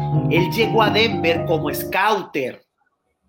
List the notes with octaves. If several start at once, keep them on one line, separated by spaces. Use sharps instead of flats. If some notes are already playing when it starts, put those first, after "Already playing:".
Already playing: D2 G#5
C3 D#3
D#2 A#5
D3 F3 G5
G#5
G2 F5
F5
F3 G5
F5
D2 D#5
D#5
D3 F3
D5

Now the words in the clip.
él llegó a Denver como scouter.